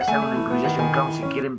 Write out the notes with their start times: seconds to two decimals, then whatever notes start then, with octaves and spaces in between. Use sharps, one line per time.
0.01 F#5
0.08 A3 G#5
0.22 A3
0.36 E3
0.50 B3
0.64 D#3 F#5
0.79 D#3 G#5
0.93 E3 G#5
1.07 E3
1.22 C#4